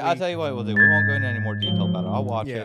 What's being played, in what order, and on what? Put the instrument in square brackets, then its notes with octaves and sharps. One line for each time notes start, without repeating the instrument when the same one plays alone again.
[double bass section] G#2
[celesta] G#6 A6
[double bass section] G#2 F3 F#3 [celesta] G7
[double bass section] G#2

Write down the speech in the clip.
I'll tell you what we'll do. We won't go into any more detail about it. I'll watch Yeah.